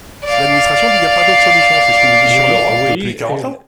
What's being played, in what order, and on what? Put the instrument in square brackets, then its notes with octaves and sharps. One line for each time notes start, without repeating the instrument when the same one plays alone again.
[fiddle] D5 F5